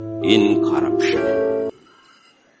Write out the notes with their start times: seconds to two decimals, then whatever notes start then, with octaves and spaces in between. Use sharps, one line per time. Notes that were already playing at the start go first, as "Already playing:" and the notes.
Already playing: A2 E4
0.21 G4
0.25 F4
0.47 E4
0.69 F4
0.83 F4
0.91 G4
1.12 A3 C#4 G4 A#4
1.34 A4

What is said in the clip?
incorruption.